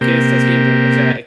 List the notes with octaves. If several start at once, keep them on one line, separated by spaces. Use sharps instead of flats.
C3 A#3 G4